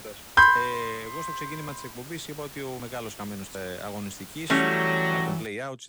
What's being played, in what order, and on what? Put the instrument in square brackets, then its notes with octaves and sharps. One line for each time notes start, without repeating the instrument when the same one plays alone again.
[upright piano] B5 C6 G6
[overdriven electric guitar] E3 [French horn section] F#3 [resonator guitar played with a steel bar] G3 A3 C#4 [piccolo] A#6